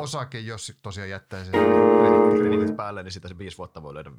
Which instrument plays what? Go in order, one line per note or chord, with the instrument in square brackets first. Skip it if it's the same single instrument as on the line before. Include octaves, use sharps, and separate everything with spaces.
[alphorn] A#2 [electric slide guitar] A3 D#4 A#4 [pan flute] G#4